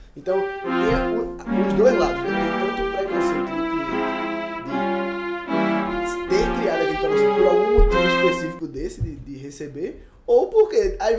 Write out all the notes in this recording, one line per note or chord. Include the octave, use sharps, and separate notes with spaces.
G4
F3 C4 F4
G3 A#3 C#4
F4
E3 G3 A#3 G4
E3 G3 C4 F4
E4
F3 G#3 C4
G3 C#4 F4
E3 G3 A#3 C#4 E4
F4
F3 A#3 C#4 G4
G4
G3 C#4 G#4
F3 C4 C5